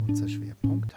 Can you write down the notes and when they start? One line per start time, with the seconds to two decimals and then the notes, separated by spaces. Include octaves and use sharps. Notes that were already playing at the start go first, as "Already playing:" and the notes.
Already playing: A2
0.09 D4
0.64 A2 C#4